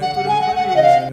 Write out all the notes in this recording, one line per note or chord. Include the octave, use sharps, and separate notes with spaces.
F#5
F#5
G#5
F#5
F#5
F#5
D#5
F5